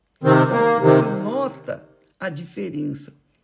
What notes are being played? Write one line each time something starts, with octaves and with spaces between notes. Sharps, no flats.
C3 D#3 C4
A#3
C3 D#3